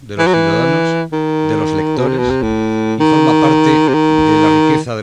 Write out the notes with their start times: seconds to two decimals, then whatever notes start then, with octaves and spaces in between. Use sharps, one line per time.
0.19 E3
0.27 F#3
0.34 E3
1.13 D#3
1.97 B2
2.07 C3
2.18 B2
2.30 C3
2.42 A2
3.00 D#3
3.88 C3
3.94 D#3